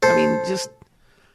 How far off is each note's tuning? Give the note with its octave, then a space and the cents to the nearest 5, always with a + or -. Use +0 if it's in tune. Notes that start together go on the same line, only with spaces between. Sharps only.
A4 -15 C5 +0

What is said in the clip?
I mean, just